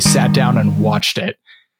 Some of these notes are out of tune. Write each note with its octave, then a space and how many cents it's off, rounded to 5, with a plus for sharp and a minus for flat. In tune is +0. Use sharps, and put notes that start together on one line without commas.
D#3 -15 G3 +30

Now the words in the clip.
sat down and watched it.